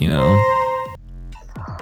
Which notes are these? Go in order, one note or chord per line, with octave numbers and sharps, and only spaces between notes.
C5 A#5 C6